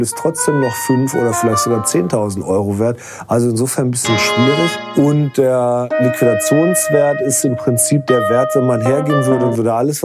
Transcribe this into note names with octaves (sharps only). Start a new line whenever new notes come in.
A#4
B4
A#5
F#5
F4
D5
C4
A#2 G#3 G#4
D#4 D#5 F#5
D#5
C4
D5
C3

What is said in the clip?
ist trotzdem noch fünf oder vielleicht sogar 10.000 Euro wert. Also insofern ein bisschen schwierig. Und der Liquidationswert ist im Prinzip der Wert, wenn man hergehen würde und würde alles,